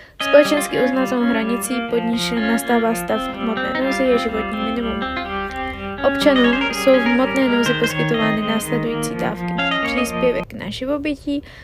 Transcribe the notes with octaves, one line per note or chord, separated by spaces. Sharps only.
C#4 D#5
G3
F4
C#4
G3
C#4
G3
A#3
F3
F3
C#4 F4
A#3
F3
C4
G3
C4
D#4
G3 F4
C4
G3
C4
G3
C4
F4
G3 G4
C4
G3
C#4
G3
D#5
C#4 C#5
C5
A#4
G3 G#4
C#4
A#4
G3
G#3 A#4
D#3 C5
C5
D#3 C#5
C4 D#5
G#3
D#3
A#3
F3
F3
C#4 F5
D#5
A#3 C#5
D#5
F3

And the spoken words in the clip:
Společensky uznatou hranicí, pod níž nastává stav hmotné nouzy, je životní minimum. Občanům jsou v hmotné nouzi poskytovány následující dávky. Příspěvek na živobytí,